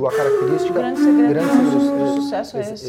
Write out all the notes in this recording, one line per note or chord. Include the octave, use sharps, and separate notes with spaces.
A4
G#4
F#4
F4
D4
C#4
B3
D4
C#4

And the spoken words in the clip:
ou a característica. O grande segredo, grande um segredo. Su do sucesso é, é esse.